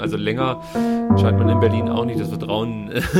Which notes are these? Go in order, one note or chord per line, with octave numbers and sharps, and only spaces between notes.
E3
E4
A#3
G2
E4
A#3
E3
E4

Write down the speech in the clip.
Also länger scheint man in Berlin auch nicht das Vertrauen äh,